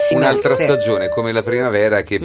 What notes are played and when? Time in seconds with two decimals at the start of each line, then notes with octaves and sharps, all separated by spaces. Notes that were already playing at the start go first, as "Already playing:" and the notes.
Already playing: D5
0.31 G#4
0.43 B4
0.55 C5
0.68 D5
1.44 B4